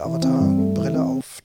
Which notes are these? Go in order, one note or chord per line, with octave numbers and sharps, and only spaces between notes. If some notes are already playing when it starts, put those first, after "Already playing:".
E3
C4
G2
A3
E3
C4